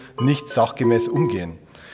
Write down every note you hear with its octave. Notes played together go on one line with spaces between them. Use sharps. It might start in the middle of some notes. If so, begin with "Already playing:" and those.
A4 C6
C#5
F4
F4